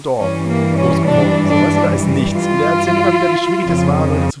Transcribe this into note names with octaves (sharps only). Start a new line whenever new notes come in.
G2 E3 G3 C#4
A#3
C#4
D4
D4
F4
F2 C#3 F3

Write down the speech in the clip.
Dorf groß geworden. So, weißt du, da ist nichts. Und er erzählt immer wieder, wie schwierig das war, Leute zu